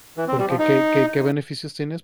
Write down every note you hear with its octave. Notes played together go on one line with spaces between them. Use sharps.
E3
C4
G3
F3
D#4